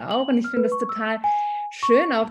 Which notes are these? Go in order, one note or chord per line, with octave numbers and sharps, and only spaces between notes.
F#7
F6
B4
C#6
E6
G#5
C#6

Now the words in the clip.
auch. Und ich finde das total schön auch,